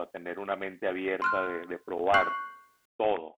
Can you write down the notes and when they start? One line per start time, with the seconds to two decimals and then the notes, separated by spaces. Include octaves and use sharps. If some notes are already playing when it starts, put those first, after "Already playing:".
1.22 C6 F6 F#6
2.14 C#6 F#6 G6 C7 F#7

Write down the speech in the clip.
a tener una mente abierta de, probar todo,